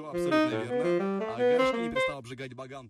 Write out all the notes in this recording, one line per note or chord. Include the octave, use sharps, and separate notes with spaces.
F3
D#4
A2
B3
F3
G3
A3
B3
C4
A#3
C5